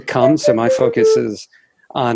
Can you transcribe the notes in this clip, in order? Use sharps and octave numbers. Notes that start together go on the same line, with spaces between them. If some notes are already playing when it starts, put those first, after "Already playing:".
E5
D5
C5
A#4
A4